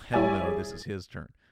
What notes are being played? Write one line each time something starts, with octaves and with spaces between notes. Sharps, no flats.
G3 E4 C#5 D5 G#5 A6
G#4